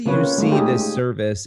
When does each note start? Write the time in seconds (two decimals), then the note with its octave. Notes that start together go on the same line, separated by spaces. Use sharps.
0.06 C#3 A#3 C4 F4 B4 C#5
0.38 G#3 A3 F4
0.51 D#4 G4 G#4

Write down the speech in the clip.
you see this service,